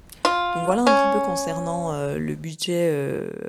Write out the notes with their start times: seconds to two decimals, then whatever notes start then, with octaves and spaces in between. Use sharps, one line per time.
0.25 F4
0.87 C#4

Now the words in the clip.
Donc voilà un petit peu concernant le budget